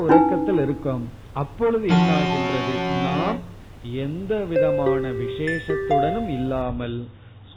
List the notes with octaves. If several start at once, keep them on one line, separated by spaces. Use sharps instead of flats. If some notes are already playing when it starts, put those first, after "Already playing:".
C#4 D#4 E4 B4 G#5
F3 C#4 F#4 A5
C5
G4
A6
G4
F5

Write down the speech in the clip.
உறக்கத்தில் இருக்கோம். அப்பொழுது என்ன ஆகின்றது நாம் எந்த விதமான விசேஷத்துடனும் இல்லாமல்